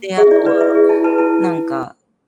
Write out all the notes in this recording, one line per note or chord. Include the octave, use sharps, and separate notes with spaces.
G#4 E5
E4 D5
B4 D5
E4 E5
G#4
E4 A5
B4 A5
E4 A5